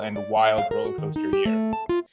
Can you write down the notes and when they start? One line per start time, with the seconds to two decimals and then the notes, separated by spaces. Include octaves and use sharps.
0.16 D5
0.37 A3
0.58 F5
0.71 A#4
0.85 F#4
0.98 D#3
1.16 D#4
1.33 G4
1.45 A3
1.73 A5
1.89 F4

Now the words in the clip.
and wild roller coaster year.